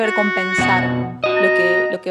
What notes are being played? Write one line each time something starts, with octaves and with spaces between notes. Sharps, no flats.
F#4
F2 B2 F#5
F#4 D#5
A#5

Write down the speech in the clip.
ver con pensar lo que, lo que